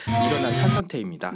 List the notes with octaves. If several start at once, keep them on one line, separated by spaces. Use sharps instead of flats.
A2 A#3 F5 A#5
F4 B4 C#6
F4
C3 G4
A2 D#3 G3 D#6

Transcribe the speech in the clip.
일어난 산사태입니다.